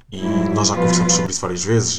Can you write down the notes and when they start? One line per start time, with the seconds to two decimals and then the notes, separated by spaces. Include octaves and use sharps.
0.20 G#2 F#3 G3 E4
0.74 B2 F3 G3 F4 B4